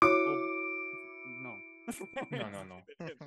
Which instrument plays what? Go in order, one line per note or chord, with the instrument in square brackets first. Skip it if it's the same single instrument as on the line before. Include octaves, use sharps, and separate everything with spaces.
[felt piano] E4 [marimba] F#4 C#5 [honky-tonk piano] D6 [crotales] C#7 D7